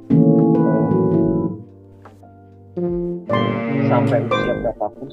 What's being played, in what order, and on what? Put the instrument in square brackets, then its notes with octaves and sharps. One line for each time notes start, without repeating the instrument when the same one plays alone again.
[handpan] C3 D#3 E3 A3 A#3 C#4
B4
F#3
F3 E4
[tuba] F3
[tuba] G1 [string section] A#2 [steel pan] D5 C6
[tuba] C#3
[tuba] G#1 [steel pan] B4 C5 D6